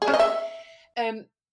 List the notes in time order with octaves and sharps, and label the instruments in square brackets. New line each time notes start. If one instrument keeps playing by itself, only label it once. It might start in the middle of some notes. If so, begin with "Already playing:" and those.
[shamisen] G#4
C#4
D#5
E5